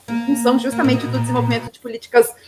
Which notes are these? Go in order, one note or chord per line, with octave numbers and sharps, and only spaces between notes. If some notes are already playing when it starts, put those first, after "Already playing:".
A#3
A#3
A#2
B2
A#2
A#2
B2